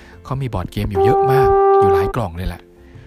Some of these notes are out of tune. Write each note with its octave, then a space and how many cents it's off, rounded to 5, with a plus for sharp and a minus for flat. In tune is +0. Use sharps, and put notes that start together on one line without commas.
G4 +5